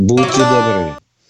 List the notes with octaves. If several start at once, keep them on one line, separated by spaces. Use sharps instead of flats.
A#3
F#3
E4
G4
D4